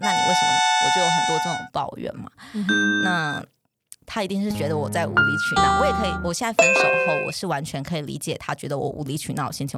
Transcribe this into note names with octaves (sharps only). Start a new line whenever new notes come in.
F#5 A5
G#2 G6
G#2 G#3
F6
D#2 F#3 G4
C5 E5 D#7 E7
G3 F#4